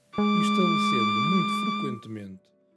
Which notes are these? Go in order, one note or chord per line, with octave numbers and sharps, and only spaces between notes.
G#3 D6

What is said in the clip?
e estabelecendo muito frequentemente